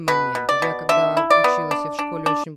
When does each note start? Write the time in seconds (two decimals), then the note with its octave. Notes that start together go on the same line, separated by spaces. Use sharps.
0.08 B2 B4
0.35 B2
0.49 D5
0.62 B2
0.89 D3 E5
1.17 E4
1.30 D5
1.44 B3
1.71 D4
1.99 D4
2.26 D4